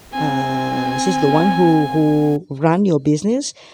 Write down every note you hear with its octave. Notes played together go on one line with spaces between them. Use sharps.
C4 G#5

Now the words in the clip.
uh, she's the one who who run your business.